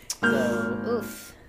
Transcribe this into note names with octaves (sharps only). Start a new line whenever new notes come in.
G#1 A#3 F6 G6